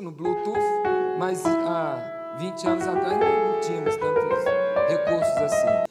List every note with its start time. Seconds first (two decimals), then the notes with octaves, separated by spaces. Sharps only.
0.25 G#4
0.55 G#4
0.85 F#4
1.45 E4
2.66 E4
2.81 F#4
2.95 G4
3.10 G#4
3.21 A4
3.26 G#4
3.86 A4
4.01 B4
4.16 A#4
4.31 C5
4.46 C#5
4.76 D5
5.07 D#5
5.22 E5
5.37 E5
5.52 D#5
5.67 E5